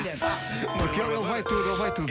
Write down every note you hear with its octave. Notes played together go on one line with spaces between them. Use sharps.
E4 F#5 F#6 A#6
E3 A4 C6
A#4 C5 D6
F5